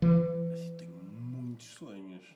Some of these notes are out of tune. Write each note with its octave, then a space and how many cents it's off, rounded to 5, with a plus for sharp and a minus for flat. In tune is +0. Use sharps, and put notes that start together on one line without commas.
E3 +35